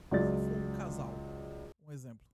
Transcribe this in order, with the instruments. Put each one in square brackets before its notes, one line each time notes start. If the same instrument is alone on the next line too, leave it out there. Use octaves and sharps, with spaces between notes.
[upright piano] C#2 F#3 D5 A6